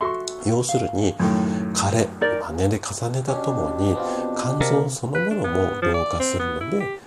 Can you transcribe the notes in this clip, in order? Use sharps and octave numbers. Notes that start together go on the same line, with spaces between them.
F#4 A4 E5 C6 C#6
F5
F#2 A2 D#3
D#4 A#4 D5
B2 C#4 D4 G4
B3 C4 F4
C3 A#3 C4 A#4
B4
D4
B3
F3
D5
C4
B3
E4
G4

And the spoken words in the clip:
要するに、枯れ、まあ、年齢重ねたともに肝臓そのものも老化するので